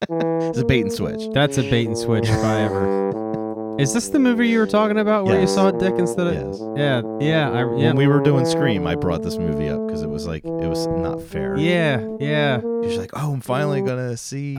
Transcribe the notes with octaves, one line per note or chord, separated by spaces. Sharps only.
E3
A#3
A3
C#3
A#2
A2
G2
A2
A2
G2
G2
A#2
G2
A2
A2
A#2
C#3
E3
D3
A3
E3
G3
A3
A3
A#3
G3